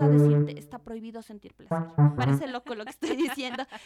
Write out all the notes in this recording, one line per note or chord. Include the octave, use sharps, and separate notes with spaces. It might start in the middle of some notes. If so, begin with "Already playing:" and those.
Already playing: D3
E3
D3
B2
C#3